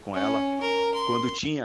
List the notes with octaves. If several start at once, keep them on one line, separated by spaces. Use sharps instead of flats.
C#4
A#4
C6